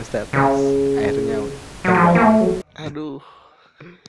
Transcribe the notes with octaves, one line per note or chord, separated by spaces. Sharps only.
C#3
F#3
F3
A#3
A3
F#3